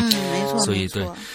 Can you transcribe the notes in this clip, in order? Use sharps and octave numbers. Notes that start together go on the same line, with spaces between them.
C#3